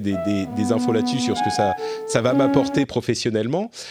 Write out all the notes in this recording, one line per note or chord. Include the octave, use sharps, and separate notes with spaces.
E5
B3
F#5 G#5
A4
C#4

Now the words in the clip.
des, des, des infos sur ce que ça, ça va m'apporter professionnellement.